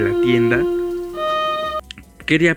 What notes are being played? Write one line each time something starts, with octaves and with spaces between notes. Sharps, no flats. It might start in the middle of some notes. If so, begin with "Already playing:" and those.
Already playing: F4
D#5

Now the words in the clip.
la tienda, quería